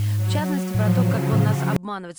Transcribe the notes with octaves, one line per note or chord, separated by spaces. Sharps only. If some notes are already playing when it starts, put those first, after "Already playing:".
Already playing: G#2
F#3
A2 F3
C#3
A2